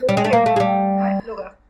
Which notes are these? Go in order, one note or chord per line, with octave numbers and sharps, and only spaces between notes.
G3
G#3
A3
A#3
A3
G#3
G3